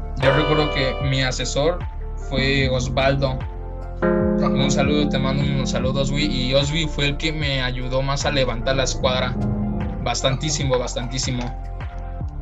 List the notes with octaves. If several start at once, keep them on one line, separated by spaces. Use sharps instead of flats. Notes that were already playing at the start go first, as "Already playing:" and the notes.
C3 B3 D5
C2 A#3
F3 G#3
A2
A1 A2 D#3 F3
F#3 G#3
A#1 G2 B2 D3 G#3 A3
A#1 E2 G2 F3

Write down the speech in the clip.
yo recuerdo que mi asesor fue Osvaldo. Un saludo, te mando unos saludos, Oswi. Y Oswi fue el que me ayudó más a levantar la escuadra. Bastantísimo, bastantísimo.